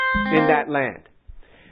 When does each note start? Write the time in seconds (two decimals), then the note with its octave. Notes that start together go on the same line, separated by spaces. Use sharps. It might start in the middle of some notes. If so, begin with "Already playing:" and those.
Already playing: C5
0.14 G#3
0.26 C4
0.36 A#3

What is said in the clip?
in that land.